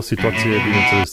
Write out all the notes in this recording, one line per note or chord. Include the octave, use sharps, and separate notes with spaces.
F#2
A2
B2
A2
B2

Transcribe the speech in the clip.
situație, bineînțeles,